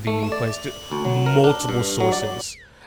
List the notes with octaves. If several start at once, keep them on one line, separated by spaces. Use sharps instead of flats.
A3
D5
D2
F#3
A#4
D4
G2
F#3
D5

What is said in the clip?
the place multiple sources,